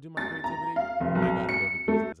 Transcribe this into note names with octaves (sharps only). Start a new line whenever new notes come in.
A6
A#5
F5
F1
B1
C#7
A3